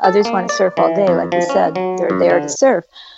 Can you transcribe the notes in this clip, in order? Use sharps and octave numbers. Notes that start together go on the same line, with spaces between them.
A4
A#3
D5
E3
F2
F3
C#4
F#3
F#2
D3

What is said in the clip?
Others want to surf all day. Like you said, they're there to surf.